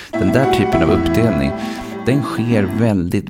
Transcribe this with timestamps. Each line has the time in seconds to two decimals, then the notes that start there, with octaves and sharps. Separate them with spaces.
0.13 A2 E4 E5
0.28 A2
0.43 G3 F#4 F#5
0.58 G3
0.73 A2 E4 E5
0.89 A2
1.03 E3
1.18 A2
1.32 A2
1.47 G3
1.62 A2
1.78 A2
1.92 G3
2.07 E3
2.23 E3
2.37 A2
2.51 F#2
2.67 E3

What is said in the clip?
Den där typen av mm. uppdelning, den sker väldigt,